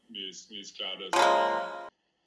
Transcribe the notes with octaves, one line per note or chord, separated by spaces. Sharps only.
C#3 F3 G#3 A#3